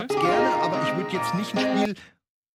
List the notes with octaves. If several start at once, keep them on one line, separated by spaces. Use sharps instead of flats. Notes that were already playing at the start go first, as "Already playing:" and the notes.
G#4
G4
F4
A#2 D#4
G#3 C4
A#2
G#3 C4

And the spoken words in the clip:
hab's gerne, aber ich würde jetzt nicht ein Spiel